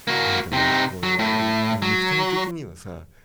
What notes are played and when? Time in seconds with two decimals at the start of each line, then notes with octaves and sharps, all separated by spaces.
0.07 A#3 F#4
0.53 C3 D#4
1.03 F#3
1.19 A2
1.82 F#3